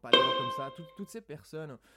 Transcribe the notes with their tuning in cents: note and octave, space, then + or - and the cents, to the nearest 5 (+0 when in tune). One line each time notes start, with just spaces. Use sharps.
C5 +10